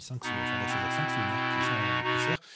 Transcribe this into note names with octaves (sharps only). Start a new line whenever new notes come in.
B2 B3 D#4
C4 E4
D#4 F#4
B2 D#4 F#4